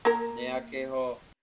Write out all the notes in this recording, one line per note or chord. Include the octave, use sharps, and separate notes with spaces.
A#3 A#4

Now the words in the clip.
nejakého,